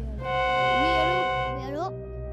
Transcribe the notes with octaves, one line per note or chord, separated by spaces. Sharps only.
C5 F#5